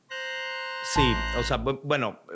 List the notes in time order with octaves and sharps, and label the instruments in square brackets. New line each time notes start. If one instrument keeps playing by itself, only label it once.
[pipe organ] C5 A#5 F#6
[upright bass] A1 [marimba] A5 C6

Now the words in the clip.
sí, o sea, bu- bueno,